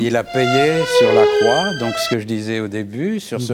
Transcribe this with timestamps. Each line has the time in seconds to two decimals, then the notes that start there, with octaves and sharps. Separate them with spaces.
0.23 F5
0.65 B4
0.98 G#4
1.27 G6
1.75 E5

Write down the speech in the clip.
Il a payé sur la croix, donc ce que je disais au début, sur ce